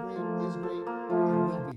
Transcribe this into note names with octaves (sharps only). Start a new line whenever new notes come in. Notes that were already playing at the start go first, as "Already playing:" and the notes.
Already playing: A#3 A4
F3 A3 F4
C5
A4
A#3
F3 A3 F4
C5